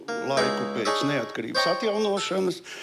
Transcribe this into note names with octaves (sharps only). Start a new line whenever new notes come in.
A#3
C#2 D#4 E4 G#4 A#5 D#6
D4 D#4 G#4 C#5 D#5 E5
C5 C#5 D#5 G5 A#5 C#6
A4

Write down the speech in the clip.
laiku pēc neatkarības atjaunošanas.